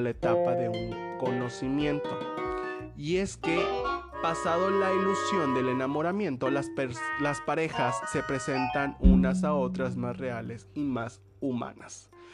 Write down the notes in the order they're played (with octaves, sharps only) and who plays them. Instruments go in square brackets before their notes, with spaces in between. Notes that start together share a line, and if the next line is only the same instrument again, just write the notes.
[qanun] F3
C6
A#4
G3
G3
B4
D#4
D#4
F#4
A5
[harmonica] D4 [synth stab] G4
[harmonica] F4 D5 D#5 [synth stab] G4
[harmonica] B3
[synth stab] F4 [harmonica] C#6 F6
[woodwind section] D4 F4 G#4 C#5 D#5 B5
[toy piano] E4
[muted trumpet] D#4
[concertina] A#3 F#5 C6 [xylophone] A#5 G#6
[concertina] C#5 E5
D#5 F#6
[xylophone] F#5 G#5 A5
C6 A6
[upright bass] F#3 F4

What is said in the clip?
la etapa de un conocimiento. Y es que pasado la ilusión del enamoramiento, las, parejas se presentan unas a otras más reales y más humanas.